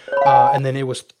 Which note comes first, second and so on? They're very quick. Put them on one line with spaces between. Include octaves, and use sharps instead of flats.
C5 C#5 B5 F5 G#5